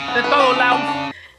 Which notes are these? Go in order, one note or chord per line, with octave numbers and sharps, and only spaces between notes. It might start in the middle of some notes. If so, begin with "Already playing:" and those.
Already playing: C#3
B3
B4
G4
F3
D4
D4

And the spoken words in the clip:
de todos lados.